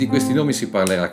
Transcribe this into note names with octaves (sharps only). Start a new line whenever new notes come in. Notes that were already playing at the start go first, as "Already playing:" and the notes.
Already playing: A2
C4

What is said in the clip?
di questi nomi si parlerà